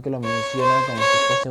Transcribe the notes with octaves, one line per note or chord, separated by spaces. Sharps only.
C#5
C5
C#5